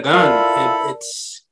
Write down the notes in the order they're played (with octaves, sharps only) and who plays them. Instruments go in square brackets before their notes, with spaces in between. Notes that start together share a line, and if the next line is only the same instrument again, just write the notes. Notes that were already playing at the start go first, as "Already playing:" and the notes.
[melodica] E4 B5 [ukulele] F4 [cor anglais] A4 [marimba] A#4 D5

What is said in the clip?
gun, it, it's